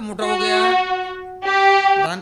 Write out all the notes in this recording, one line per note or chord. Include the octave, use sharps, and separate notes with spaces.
F#4
G4